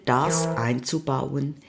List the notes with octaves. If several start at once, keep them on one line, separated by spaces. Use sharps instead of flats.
E3 A#4 C5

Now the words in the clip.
das einzubauen,